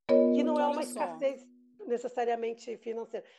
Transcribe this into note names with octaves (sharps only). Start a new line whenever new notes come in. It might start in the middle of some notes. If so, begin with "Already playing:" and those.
B3 F4 A#4 C#5 D#5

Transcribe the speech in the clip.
que Porque não é uma escassez necessariamente financeira.